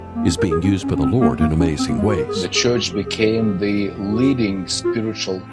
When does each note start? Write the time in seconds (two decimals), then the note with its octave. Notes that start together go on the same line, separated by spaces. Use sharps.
0.15 A#3
0.26 C4
0.38 A#4
0.51 G#4
0.63 C#4
0.83 C#4
0.96 C#4
1.03 C4
1.21 A#3
1.40 A#3
1.59 C#4
1.79 C4
1.88 A#3
1.98 G#3
2.07 F#4
2.16 A#4
2.29 G#4
2.36 A#4
2.55 G#4
2.74 F#4
2.93 G#4
3.06 G#4
3.19 A#4
3.32 G#4
4.08 F#4
4.85 F4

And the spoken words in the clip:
is being used by the Lord in amazing ways. The church became the leading spiritual